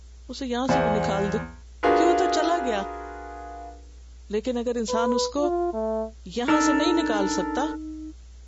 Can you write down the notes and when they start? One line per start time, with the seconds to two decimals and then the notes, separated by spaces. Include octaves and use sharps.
0.69 E2 C5 D5 E5 F#5 G#5
1.83 D4 F4 F#4 G#4 A#4 B4
4.89 B4
5.39 F4
5.74 A3
6.48 D4 D#4 A4 A#4 E6